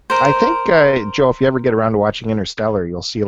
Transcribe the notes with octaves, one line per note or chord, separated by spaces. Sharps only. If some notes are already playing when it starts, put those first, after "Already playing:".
A#4 C5